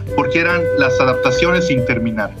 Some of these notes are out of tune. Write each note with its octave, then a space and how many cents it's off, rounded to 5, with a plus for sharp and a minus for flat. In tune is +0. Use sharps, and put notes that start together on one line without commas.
B4 +35